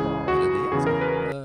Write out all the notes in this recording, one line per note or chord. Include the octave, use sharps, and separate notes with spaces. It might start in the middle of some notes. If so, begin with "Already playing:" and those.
Already playing: C#2 C#3 E3 G#4
F#4
E2 C#3 E3 G#4
A#4
B4